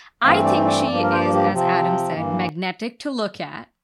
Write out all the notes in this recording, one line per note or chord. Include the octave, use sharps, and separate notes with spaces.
G2 E3 A3 C4 F5
D5
D5
G2 F3 A#3 D5
A#4
C5
D5
G4
C3 F3 C4
G2 E3 A#3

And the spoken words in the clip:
I think she is, as Adam said, magnetic to look at.